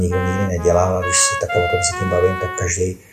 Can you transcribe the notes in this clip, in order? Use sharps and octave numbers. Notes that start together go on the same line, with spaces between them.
C4
G#3
C#5
F5
F#4